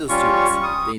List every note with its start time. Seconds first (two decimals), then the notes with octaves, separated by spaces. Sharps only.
0.09 G3 C#4 F4 C#6
0.36 C#6
0.63 D#6